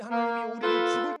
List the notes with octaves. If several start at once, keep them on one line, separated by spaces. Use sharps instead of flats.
A#3
F4 A4 B4